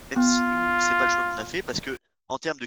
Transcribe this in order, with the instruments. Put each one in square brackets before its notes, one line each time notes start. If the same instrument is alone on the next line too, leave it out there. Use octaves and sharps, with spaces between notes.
[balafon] B3 [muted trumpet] F4